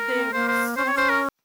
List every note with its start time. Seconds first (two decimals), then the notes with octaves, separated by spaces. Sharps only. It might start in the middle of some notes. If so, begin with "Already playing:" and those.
Already playing: A#4
0.12 C4
0.33 A#3 C5
0.48 C5
0.76 C#4 C5
0.85 C4 C#5
0.94 C#4 C5
1.09 A#4